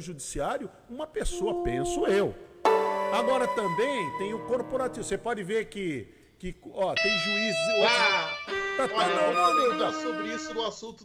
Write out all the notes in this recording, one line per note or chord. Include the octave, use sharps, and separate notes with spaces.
F4
G3 A4 C#5 D5 B5
A#2 D#3
E5
D5
G4
F3
D#6
D#4